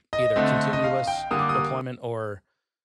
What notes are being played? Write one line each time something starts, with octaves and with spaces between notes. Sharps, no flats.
D#5
D3 A3 C4
D#5
F5
G5
D3 G3 A#3 D#6
D6
D#6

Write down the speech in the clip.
either continuous deployment or